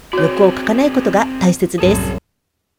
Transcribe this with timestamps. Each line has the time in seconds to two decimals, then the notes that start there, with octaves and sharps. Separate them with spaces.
0.13 C4 F#4 G#4 C#5 D5
1.79 C2 F#2 A2 G#4 A5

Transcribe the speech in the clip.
欲をかかないことが大切です。